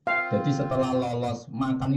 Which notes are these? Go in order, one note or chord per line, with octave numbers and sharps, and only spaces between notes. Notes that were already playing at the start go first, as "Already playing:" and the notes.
C4 F4 F5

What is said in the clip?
Jadi setelah lolos makan